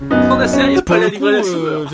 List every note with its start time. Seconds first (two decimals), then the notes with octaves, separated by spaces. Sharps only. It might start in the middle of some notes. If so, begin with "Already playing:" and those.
Already playing: C#3
0.11 F#2 B3 D#4
0.39 F#2
0.53 C#4